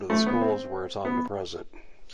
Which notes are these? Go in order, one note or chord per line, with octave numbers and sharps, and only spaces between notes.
A3
B3
C4
B3